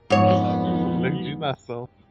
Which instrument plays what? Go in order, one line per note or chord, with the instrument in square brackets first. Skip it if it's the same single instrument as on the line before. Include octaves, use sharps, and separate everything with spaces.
[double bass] F2 B3 [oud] G#2 C#5